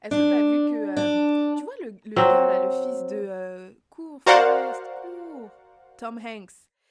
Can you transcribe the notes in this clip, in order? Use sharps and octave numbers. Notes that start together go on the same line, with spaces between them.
D4
D4
F#3 C4
F#4 A#4 C5 D5 F5 F#5